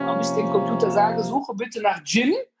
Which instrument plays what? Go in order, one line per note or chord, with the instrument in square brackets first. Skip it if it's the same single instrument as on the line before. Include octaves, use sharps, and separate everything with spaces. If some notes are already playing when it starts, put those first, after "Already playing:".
Already playing: [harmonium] C3 F3 A#3 [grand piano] C#4